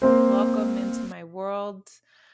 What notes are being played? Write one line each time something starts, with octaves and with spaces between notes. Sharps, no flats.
A#3 C4 C5